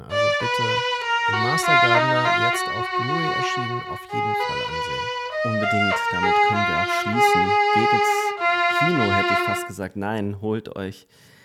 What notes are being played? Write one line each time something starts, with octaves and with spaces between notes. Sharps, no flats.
D5
B4
A#4
F#4
F4
D#4
F4
F#4
G#4
B4
B4
D#5
F5
A#4
G#4
F4
G#4
G#4
F4
F4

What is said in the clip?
Also bitte Master Gardener jetzt auf Blu-ray erschienen, auf jeden Fall ansehen. Unbedingt, damit können wir auch schließen. Geht ins Kino, hätte ich fast gesagt. Nein, holt euch